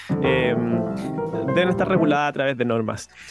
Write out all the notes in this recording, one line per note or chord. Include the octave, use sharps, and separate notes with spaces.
F2 D3
D#2 A#4
D#3 A3
A#1
A2 F3 A3
C2
C3 D#3
A1 A#4
A2 F3 A#4
C2 C5
A#2 G3
D2
D3 F3 A3